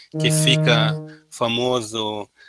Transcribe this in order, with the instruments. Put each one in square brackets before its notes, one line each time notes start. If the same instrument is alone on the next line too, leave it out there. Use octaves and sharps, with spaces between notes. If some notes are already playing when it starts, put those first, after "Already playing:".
[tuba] D#3